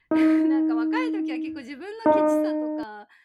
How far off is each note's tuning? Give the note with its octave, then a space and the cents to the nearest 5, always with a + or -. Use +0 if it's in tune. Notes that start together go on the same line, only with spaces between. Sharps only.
D#4 +25
D#4 -30